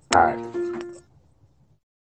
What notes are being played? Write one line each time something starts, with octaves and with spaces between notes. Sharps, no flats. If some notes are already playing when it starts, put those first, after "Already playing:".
A#2
F4